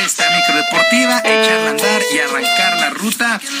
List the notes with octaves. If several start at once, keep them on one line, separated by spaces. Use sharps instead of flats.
F5
E5
A3
B4
F5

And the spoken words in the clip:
esta microdeportiva, echarla a andar y arrancar la ruta